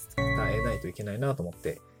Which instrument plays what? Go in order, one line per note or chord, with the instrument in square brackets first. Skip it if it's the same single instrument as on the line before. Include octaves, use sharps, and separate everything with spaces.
[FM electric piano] A#1 C#3 C#5 C#6 B6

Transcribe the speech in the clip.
伝えないといけないなと思って、